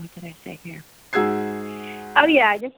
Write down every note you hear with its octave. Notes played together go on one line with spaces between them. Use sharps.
G#2 F#4 G#4 E6 G#6 C7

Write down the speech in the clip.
what did I say here? Oh yeah, I just